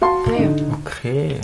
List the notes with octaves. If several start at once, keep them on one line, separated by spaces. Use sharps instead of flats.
F#4 F5 A5 C6
D3 D#4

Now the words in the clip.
Ah ja. Okay.